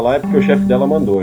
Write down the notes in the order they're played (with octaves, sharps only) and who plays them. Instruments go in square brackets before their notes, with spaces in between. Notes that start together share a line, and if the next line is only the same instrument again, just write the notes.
[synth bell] G3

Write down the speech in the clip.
lá é porque o chefe dela mandou.